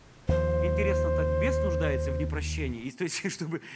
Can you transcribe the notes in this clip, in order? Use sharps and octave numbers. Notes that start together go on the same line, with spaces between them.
D#2 F3 C5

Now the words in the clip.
Интересно, так бес нуждается в непрощении? И, то есть, чтобы...